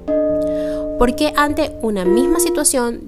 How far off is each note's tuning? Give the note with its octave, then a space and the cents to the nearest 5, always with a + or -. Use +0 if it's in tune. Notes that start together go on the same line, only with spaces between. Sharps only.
D4 +0 A4 +0 D#5 -10
F4 +0 A#4 +35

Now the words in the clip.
¿Por qué ante una misma situación